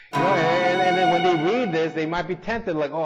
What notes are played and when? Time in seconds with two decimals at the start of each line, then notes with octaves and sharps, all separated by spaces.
0.13 A2 C#3 G#3 F#5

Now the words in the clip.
You know, and, and then when they read this, they might be tempted like, oh,